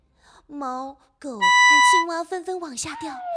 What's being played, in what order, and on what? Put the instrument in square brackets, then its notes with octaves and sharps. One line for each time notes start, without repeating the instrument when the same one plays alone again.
[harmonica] B5